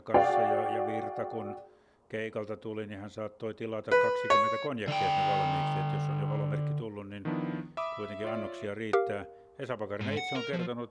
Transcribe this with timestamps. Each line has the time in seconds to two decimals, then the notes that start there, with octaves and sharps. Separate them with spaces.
0.14 F#4 G#4 D5 F5 G5
3.92 B4
4.30 C#5
4.88 D3 G5
7.25 D#3 F3 B3 D4 E4
7.77 E5 B5 D6 D#6
8.24 F4 C#5 D5 E5
8.93 G4 A#4 F5
10.01 G#2
10.17 F#5
10.36 A#4
10.53 F3